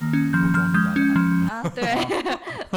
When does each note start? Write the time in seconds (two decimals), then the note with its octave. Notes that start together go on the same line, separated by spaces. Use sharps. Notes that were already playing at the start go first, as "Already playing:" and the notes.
Already playing: D#3 A#3
0.13 C#4
0.33 F3 G6
0.54 F3 F6
0.74 G#3 G6
0.96 C#4
1.16 F3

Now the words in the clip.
以后装修家里安一个。啊，对，